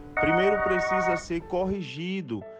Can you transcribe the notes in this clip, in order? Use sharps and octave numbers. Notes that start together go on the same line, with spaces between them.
D#5 F#5 A#5 C#6